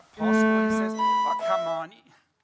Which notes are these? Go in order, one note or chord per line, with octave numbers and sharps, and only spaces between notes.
A3
B5
E5